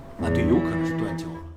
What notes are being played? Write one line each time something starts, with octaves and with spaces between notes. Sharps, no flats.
E2
E3